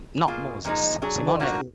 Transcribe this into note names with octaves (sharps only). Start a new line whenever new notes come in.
B2 A#3 F4 G#4
A#2 F3 G#3 D#4
F#3 D4 G#4
A#2 F3 A#3 D4 F#4